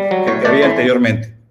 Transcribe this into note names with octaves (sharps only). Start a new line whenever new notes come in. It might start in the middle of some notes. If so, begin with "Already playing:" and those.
Already playing: G3
F#3
A2 C#5
A3 D5
E3 C5